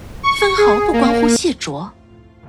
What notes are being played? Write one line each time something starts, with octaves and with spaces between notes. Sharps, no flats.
C#6
G#4
A#3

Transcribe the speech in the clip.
分毫不关乎谢卓。